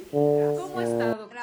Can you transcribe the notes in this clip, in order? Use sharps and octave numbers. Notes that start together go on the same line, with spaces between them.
D3
A#2